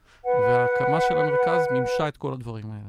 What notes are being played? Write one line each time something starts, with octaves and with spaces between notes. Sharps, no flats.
B4 F#5